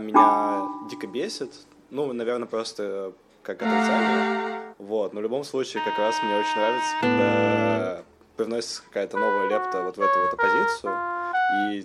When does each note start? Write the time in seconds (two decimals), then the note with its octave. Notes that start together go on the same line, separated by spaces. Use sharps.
0.14 D4 D#4 F#4 G5 B5 D6
3.62 A3 G4 F5 F#5 A#5
5.77 D#4
7.03 A2 B3 D4
9.16 B4
9.51 F#4
10.01 C#5
10.39 A#4
10.86 F4
11.33 F#5